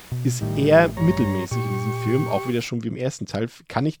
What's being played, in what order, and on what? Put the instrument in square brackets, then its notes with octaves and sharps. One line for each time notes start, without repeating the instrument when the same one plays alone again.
[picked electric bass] B2
[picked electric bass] A1 A2 A3 [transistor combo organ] D#3 G3
[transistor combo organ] G2 C#5 A#5
[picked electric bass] A#2 [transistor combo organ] G4 C#6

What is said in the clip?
ist eher mittelmäßig in diesem Film, auch wieder schon wie im ersten Teil, kann ich